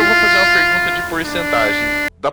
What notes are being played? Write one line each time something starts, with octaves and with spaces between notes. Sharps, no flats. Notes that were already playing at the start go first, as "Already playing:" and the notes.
Already playing: E4 F4
D4